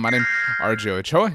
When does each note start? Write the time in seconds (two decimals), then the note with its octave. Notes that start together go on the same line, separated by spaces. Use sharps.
0.04 C7
0.08 A#6
0.12 G#6
0.16 G6
0.19 F6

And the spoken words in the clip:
My name is RJ Ochoa.